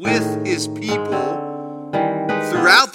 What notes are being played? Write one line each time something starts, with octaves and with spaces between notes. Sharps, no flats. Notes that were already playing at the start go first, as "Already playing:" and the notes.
A2 D#3 G#4
G#2 G#3
D3 C4 C#5
D#3 E3 G3
G#3 D#4 G4 B4
B3 C4 D#4 F4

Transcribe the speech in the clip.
with his people throughout